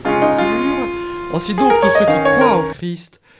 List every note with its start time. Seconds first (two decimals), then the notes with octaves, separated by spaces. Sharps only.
0.05 C#3 G#3 C#4 F4
0.22 D#4
0.38 F4
1.58 G#4
1.70 A#4
1.82 C#5
1.95 D#5
2.07 D#3 C#4 F5
2.25 C#5
2.41 A#4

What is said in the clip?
conclure, Ainsi donc tous ceux qui croient au Christ